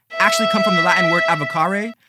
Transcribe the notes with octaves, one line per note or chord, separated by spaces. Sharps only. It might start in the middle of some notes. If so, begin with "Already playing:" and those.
E5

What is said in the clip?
actually come from the Latin word advocare,